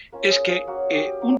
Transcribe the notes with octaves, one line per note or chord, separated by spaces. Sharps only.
A#3 C#4 F4
G#4
G#4
A#3 C#4 F4 F#4
G4
F#3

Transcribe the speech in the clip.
es que eh, un